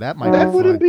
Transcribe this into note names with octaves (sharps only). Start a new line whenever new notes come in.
F#3 D#4